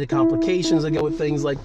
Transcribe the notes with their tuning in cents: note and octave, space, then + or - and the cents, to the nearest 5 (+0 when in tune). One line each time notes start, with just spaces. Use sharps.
E4 -5
E4 -20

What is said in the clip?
the complications that go with things like